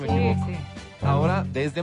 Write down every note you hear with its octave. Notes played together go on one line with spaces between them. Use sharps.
F#2 C#3 F#3 G5
F#2 C#3 F#3